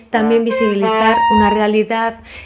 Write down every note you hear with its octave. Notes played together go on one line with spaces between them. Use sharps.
D3
C5
A3
A#5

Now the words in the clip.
también visibilizar una realidad